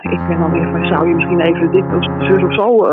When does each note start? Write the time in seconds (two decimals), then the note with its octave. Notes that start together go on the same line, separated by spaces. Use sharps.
0.05 F2
0.21 F2
0.36 F3
0.51 C#3
0.66 C#3
0.82 F3
0.98 F3
1.13 C#3
1.28 F3
1.44 F3
1.59 C#3
1.75 C#3
1.90 F2
2.05 C#3
2.21 C#3
2.36 C#3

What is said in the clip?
ik ben dan weer van, zou je misschien even dit of zus of zo,